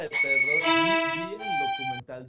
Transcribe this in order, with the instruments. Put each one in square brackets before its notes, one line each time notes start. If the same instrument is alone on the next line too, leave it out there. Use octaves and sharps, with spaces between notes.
[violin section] C#7
E4
G5